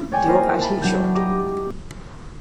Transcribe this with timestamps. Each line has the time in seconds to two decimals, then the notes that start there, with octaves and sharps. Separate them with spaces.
0.12 C#5 D5 G5 G#5
0.27 A#3 D#4 E4 A#4 C5 D#5
0.61 A5 B5
0.82 F#3 D4 G6
1.15 G4 D#5 A#5 D6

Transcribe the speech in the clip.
Det var faktisk helt sjovt.